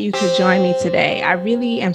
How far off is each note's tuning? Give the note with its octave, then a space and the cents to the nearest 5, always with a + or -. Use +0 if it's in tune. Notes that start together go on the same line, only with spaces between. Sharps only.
C4 +0 G4 +0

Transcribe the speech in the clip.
you could join me today. I really am